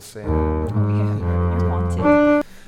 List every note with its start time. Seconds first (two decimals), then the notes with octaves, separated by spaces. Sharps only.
0.25 D#2
0.69 G#2
1.21 F2
2.01 D4